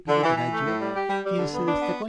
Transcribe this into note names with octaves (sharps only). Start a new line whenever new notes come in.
D3
E3
E3
A3
A2
G3
G4
G3
G3
D3
B3
D4
B3